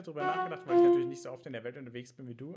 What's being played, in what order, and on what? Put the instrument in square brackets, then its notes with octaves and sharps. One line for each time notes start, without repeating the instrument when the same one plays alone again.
[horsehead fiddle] F#4
F4